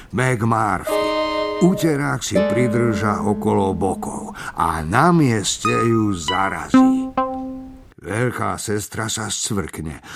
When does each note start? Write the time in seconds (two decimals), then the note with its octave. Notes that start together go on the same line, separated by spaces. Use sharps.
0.87 D#4 G#4 D5 D#5 C6
2.35 G#3 A3 A4 D5
5.65 D#6
6.28 B5
6.74 C4
7.17 C4